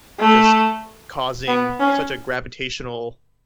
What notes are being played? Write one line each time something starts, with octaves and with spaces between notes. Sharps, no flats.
A3
B3
C#4